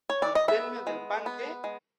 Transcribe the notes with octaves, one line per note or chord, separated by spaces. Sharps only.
C#5
D5
D#5
B3 E5
G#3
B3
G#3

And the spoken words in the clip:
manténme del pan que